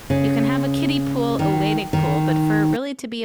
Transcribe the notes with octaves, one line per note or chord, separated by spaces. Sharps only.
C#3
D#3
D#3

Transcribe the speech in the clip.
You can have a kiddie pool, a wading pool, but for it really to be